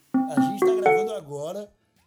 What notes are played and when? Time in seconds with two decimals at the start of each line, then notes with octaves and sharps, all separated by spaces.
0.14 C4
0.38 C4
0.62 F#4
0.86 A4 F#5